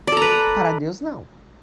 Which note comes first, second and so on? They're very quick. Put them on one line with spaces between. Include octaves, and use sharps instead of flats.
D5 A4 A#5 B4